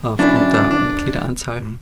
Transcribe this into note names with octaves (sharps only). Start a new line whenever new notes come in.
F#3 C#4 D4 E4
D4
D4
D4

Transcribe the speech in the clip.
aufgrund der Mitgliederanzahl.